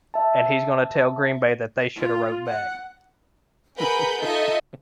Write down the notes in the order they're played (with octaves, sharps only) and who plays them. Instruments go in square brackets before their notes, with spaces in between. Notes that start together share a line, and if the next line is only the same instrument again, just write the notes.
[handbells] E5 A5
[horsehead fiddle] F4
F#5
[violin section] G#4 A#4 B4 F#5 B5 G6
D#4 F4 A4 D#5 E5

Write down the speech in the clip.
and he's going to tell Green Bay that they should have wrote back.